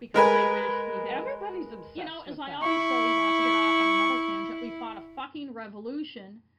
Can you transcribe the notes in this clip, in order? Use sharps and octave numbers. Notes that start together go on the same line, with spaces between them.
G#3 A#4 B4 G#5
E4 C#6